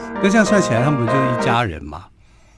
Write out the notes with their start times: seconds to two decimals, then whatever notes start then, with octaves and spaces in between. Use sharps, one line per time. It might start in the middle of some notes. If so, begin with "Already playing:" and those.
Already playing: C2 A#3
0.15 G3 A#4 D5
0.46 A#2 C5 D#5
0.76 A#3 D5 F5
1.07 C2 C5 D#5
1.38 G3 G4 A#4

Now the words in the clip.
那这样算起来，他们不就一家人吗？